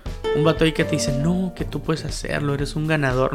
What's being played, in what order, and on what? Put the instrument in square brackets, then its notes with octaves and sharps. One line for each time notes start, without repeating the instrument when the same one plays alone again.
[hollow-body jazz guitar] A4
[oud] A#3 D5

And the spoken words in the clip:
Un vato ahí que te dice, no, que tú puedes hacerlo, eres un ganador.